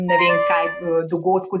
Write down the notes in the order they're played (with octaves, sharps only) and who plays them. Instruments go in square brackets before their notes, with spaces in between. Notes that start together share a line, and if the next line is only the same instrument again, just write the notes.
[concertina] A#5
C6
D5